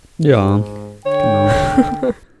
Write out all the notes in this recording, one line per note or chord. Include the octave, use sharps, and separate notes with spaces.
G#2
D3 C#5 G5